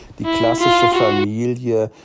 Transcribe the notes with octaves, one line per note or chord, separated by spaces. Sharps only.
E4
F4
F#4